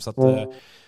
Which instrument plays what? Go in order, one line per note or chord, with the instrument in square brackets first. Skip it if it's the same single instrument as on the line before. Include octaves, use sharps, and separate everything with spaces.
[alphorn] C3